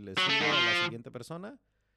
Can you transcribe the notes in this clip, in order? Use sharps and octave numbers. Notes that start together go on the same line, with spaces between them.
F#3
A3
G#2
F3